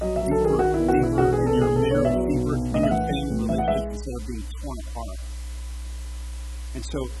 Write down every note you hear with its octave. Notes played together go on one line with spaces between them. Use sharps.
F#3 D#5
F#3 E5
A4
D#3 G#4
D#3 F#4
E2 E4
F#4
E1
E4
E1 F#4
E2 G#4
A4
E1
G#4
E1 A4
E2 C#5
E5
F#3
B1
B1
A2 D#5
E5
E3 F#5
E3
A2
E3 E5
F#5
G#3 E5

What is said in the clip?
deeper, deeper in your marriage, deeper in your family relationships instead of being torn apart. And so